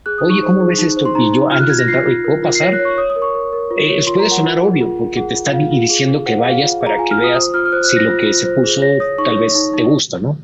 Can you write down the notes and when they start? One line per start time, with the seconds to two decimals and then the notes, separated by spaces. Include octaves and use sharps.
0.06 G#4 F#6
0.18 D#6
0.24 D#4
0.30 C#6
0.43 C5
0.60 G#4
0.78 D#4
0.97 C5
1.05 C6
1.15 D#4 A#5
1.33 D#4
1.51 F4 F6
1.60 F#6
1.70 F4 G#6
1.79 A#6
1.88 F4 C7
2.06 F4
2.24 A#4
2.42 F4
2.55 C7
2.61 C#5 A#6
2.73 F#6
2.79 C#5
2.85 C#6
2.98 C#5 D#6
3.10 D#6
3.16 A#4
3.22 C#6
3.34 A#4
3.53 A#4
3.71 F4
3.89 C#5
4.07 F4 C6
4.19 A#5
4.25 A#4
4.31 F#5
4.44 F4
4.62 G#4
4.81 F4
4.98 F4
5.17 G#4 F#5
5.34 F4
5.53 F4 F5
5.71 F4
5.90 G#4
6.08 G#4
6.26 C5 F#5
6.38 F5
6.45 G#4
6.51 F5
6.63 F4
6.81 G#4
6.86 A#5
6.99 F4 G#5
7.11 F6
7.17 F4
7.24 D#6
7.35 C5 D#6
7.54 F4 F6
7.65 F6
7.72 C5 F#6
7.84 F#6
7.91 C5
7.96 A#6
8.09 F4
8.26 F4
8.45 C5
8.64 G#4
8.82 C#5 A#6
9.00 C#5 D#6
9.18 D#4 C#6
9.36 C#5
9.55 D#4
9.73 D#4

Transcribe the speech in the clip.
oye, ¿cómo ves esto? Y yo antes de entrar, oye, ¿puedo pasar? Eh, puede sonar obvio porque te está diciendo que vayas para que veas si lo que se puso tal vez te gusta, ¿no?